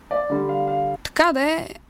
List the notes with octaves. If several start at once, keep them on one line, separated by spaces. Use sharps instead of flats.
D5
D3 G3
F5
F5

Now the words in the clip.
Така да е,